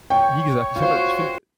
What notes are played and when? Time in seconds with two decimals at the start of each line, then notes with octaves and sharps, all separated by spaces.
0.10 C#5 G5
0.76 F4 F#4 C5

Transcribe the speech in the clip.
wie gesagt, ich habe, ich finde